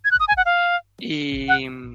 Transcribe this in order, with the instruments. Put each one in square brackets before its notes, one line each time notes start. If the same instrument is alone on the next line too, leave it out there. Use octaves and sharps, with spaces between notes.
[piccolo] G#6
F#6
D#6
G#5
F#5
F5
F#5